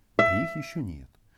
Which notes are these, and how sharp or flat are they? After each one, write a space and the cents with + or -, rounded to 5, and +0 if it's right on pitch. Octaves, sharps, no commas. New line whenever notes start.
E5 +20